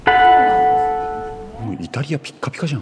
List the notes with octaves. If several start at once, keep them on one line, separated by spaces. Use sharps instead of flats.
A4 F#5 B5